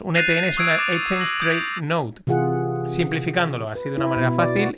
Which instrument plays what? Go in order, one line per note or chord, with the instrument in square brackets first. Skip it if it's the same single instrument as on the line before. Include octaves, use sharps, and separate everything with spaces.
[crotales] F#6 G6 A6 C7 D#7 F7
C#6 D#6 E6 G#6 D7
D6 A6 D7 F7
A#6 F#7
D#6 G6 D7
[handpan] C3 E3 F4 G#4 F#5
B4
E4
B2
D5
F#4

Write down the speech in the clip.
un ETN es una Exchange Trade Note. Simplificándolo así de una manera fácil,